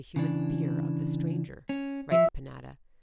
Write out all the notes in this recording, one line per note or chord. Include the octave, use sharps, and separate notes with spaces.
C#3 E3 D4
C#4
F3 E5